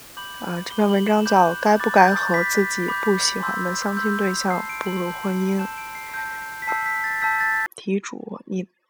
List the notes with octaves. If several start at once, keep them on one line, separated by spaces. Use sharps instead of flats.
B5 D6 G6 F#7
B5 D6 G6 G7
F#7
E7
B5 D6 F#6 G6
B5 D6 F#6 A6
G6
A6
B5 D6 G6 B6
B5 D6 G6
C6 E6 G6
C6 E6 G6
A5 D6 G6 C7
D7
F#7
A5 D6 G6
A5 E6 G6 E7
D7
C7
A5 E6 G6
B6
A5 E6 G6 C7
B6
A6
A5 E6 G6 B6
A6